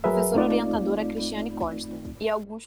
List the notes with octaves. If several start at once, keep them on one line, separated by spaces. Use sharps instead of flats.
F#3 G#4 A#4 B4 E5
A3 C4 D#4 F4 D5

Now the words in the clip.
professora orientadora Cristiane Costa e alguns